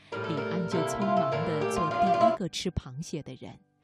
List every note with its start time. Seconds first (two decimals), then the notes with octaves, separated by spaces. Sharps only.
0.12 A2 G3 D4 A#4
0.24 A4
0.37 A#4
0.71 C3 E3 A#3 E4 A4
1.01 F4
1.17 A4
1.32 A2 E3 A#3 D4 A#4
1.61 G4
1.76 F4
1.91 F3 A3 D4 F4
2.07 G4
2.14 F4
2.21 E4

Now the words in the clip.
李安就匆忙地做第一个吃螃蟹的人，